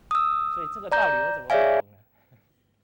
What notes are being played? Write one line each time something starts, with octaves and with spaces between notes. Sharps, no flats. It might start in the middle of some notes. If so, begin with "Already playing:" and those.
D#6 E6
D5 A#5 G6
G#4 C#5 D5 E5 F5 G#5